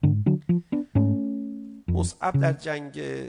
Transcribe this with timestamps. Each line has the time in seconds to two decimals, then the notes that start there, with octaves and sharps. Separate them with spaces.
0.03 G#2 D3
0.26 D3 F#3
0.49 F3
0.72 B3 D4
0.95 G#2 A3 C#4
1.88 F2
2.34 C#3